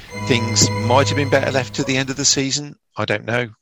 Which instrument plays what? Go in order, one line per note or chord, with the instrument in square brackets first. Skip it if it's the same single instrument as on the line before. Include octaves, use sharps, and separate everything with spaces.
[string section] G#2 B4 C7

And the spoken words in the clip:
things might have been better left to the end of the season, I don't know.